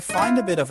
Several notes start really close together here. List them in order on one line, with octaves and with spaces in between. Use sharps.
D#5 F#5 E4 F4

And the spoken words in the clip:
find a bit of